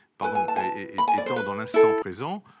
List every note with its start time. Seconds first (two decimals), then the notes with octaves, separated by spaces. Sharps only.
0.22 E4 B4 G#5
0.35 G#5
0.48 A5
0.57 G#5
0.60 A5
0.98 B5
1.08 G#5
1.18 D5
1.26 C5
1.36 B4
1.74 E4 A4